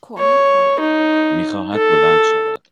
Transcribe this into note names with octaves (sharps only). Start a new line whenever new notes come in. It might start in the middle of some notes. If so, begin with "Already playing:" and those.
C#5
D#4
A4